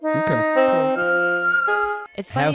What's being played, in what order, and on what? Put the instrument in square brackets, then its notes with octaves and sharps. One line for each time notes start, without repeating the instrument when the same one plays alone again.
[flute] D#4
[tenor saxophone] C4
[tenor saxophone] F3 [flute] F6
[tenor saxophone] G#4